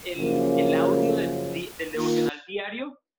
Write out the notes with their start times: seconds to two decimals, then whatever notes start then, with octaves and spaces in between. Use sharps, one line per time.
0.16 F#2 C#3 F3 A#3
1.97 D#3 A#3 F4